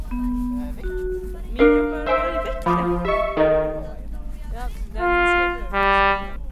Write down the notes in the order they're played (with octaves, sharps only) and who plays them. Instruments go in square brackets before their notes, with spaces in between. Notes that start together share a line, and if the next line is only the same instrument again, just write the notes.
[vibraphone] B3
F#4
[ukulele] D4 A#4 F5
[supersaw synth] C5 E5 [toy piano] C#5 G#5 E6
[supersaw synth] F3 [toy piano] B5 D6 D#6
[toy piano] G4 D#5 [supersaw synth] E5 C#6
[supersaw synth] D#3 [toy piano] A4 D#5
[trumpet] F4
G3